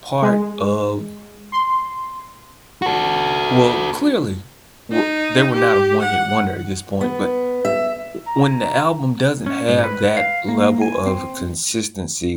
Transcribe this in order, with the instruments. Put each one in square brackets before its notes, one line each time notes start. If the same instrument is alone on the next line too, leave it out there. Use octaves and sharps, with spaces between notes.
[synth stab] G#3
C6
[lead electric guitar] F#4 A4
[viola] D#4
G4
F#5
[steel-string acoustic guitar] B3
E5
[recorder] A#5
[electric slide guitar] C#4
G#2
B4
F5
A#3
G#5
C4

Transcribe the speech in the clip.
part of, well, clearly, they were not a one hit wonder at this point, but when the album doesn't have that level of consistency